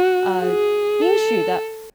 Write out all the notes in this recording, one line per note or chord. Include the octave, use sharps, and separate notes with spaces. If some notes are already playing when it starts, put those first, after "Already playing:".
Already playing: F#4
G#4
A4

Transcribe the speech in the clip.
呃应许的，